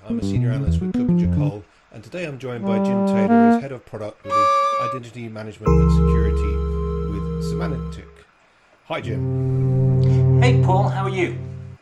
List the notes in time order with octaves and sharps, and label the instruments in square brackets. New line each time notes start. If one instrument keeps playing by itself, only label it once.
[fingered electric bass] A#3
G2
B2
C#3
E2
F#3
B3
F3
F2
D3
[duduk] G3
A#3
[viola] C#5 D6
[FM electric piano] C#2 E3 G#4 A#4 C6 E6
[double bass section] F#2 C3